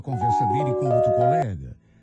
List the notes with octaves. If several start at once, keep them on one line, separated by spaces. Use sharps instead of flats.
F#4 F#5
G#5
D4 A#5
F#4
D5
F#4
F5
F#4 D#5
F#4
F5